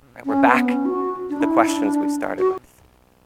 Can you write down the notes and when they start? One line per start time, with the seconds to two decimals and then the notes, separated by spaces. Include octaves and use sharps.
0.25 C#4
0.45 B3
0.66 C#4
0.85 F#4
1.30 D4
1.40 E4
1.67 D4
2.39 F#4